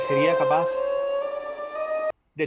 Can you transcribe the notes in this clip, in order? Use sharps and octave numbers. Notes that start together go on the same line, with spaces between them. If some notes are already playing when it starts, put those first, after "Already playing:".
Already playing: C5
C#5
D5
D#5